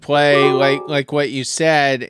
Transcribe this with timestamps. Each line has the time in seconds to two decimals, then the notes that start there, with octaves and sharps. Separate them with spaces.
0.14 A4
0.31 E4 F#4 G4 D#5 D6
0.42 C#4 F#4 G#4 D#5 B5
0.60 C5 D5 G#5 A#5 D6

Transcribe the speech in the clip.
play, like like what you said.